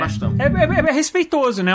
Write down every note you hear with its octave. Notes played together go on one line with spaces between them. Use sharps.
G#2
F#2 B2 E3 G3
C#2 E3 A#3
B2 F#3 G3
E1 A2 B3 C4